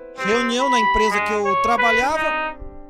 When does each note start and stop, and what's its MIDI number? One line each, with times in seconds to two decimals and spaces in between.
0.18 0.48 60
0.60 1.09 83
1.10 1.35 56
1.44 1.75 73
1.78 2.02 71
2.13 2.48 63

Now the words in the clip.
reunião na empresa que eu trabalhava,